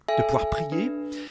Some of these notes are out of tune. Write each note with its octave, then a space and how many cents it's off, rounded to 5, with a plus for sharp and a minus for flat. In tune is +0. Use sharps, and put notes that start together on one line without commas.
A4 -25 E5 +20 G#5 -15
D4 +0 B4 +0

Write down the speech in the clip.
de pouvoir prier